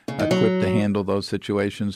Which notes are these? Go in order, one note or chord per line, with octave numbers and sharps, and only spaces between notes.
C#3
D#3
F#3